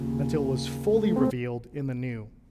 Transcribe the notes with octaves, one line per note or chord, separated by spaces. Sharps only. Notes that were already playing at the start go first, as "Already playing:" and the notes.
Already playing: D#2 C#3 F3
A3
C4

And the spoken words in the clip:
until it was fully revealed in the New.